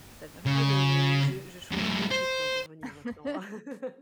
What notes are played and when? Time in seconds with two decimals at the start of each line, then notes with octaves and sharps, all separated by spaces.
0.46 C#3
1.71 F#2 A2
2.11 C5